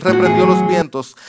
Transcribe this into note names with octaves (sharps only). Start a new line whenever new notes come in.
A2 F#4
E2 G#4
F#3